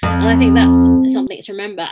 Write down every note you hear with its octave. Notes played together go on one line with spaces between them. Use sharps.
F2